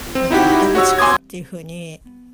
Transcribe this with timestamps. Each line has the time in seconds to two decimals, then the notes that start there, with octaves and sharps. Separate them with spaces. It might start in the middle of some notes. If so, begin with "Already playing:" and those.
0.15 C4
0.31 D#4 E4 F#4 G4
0.75 F#4 C#5 E6
0.98 G#5 C6 D6 D#6 G#6